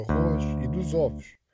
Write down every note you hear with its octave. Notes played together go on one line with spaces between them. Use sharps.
D2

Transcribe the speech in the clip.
arroz e dos ovos,